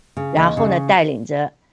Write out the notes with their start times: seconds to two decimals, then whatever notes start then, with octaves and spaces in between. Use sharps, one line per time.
0.17 C#3
0.37 D#2
0.57 C#3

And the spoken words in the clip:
然后呢，带领着